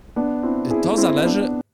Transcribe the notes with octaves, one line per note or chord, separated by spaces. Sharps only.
B3 D4
C4 E4
E4 G#4
C4 E4
B3 D4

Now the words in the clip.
y, To zależy